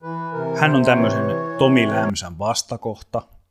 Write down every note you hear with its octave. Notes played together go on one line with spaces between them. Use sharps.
E3 B4
C3 A#4
C3 C5
E3 C#5
E3
C3
E3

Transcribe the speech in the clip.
Hän on tämmöisen Tomi Lämsän vastakohta.